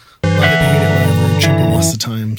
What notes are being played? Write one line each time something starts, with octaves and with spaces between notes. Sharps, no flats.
G2 E3 C5
E5 F#5
G2 D3 A#5
E3